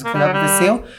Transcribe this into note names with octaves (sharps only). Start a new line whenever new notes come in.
A#3
G3
F#3
G3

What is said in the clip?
O que foi que aconteceu?